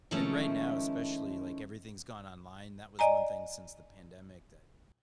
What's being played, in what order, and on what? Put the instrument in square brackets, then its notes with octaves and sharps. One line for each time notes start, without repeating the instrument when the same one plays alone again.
[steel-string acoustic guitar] D#3 F3 G#3 A3 C#4 E4
[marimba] D5 D#5 G#5 A#5